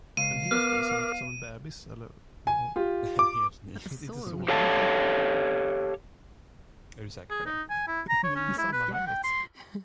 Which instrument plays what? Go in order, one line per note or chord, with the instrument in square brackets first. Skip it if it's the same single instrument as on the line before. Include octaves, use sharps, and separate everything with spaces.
[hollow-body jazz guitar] C#2 [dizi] F5 [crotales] D#7
[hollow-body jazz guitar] B3 [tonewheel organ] A#4 D6 F6
[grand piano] G#5
F4 G4
[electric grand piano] D6
[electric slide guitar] G4 A4 C#5 F5 A5
[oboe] G#4
D#4
G#5
E4
A#5
C#5
C#4
E4
B4
F#5
G5
C6